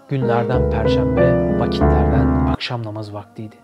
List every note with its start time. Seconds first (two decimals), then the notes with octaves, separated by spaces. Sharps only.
0.22 G#3 A#4
0.54 D2 B4
0.85 C3 B4
1.17 F3 D5
1.49 G#3
1.81 D2
2.13 C3